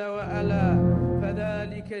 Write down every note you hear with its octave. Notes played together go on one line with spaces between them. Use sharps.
F1 B1 F2 F3